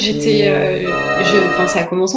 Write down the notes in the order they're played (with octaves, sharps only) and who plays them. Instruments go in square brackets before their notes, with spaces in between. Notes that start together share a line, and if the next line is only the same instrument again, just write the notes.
[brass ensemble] D3
[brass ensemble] C#2 [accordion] D3 D#5 E6